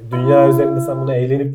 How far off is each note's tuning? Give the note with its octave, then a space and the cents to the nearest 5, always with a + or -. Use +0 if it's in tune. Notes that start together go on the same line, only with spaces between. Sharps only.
E4 +35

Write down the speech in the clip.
dünya üzerinde sen buna eğlenip